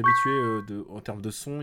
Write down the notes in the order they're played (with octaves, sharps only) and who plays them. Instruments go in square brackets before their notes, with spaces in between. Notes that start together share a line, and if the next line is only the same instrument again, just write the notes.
[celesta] C#6 G6 B6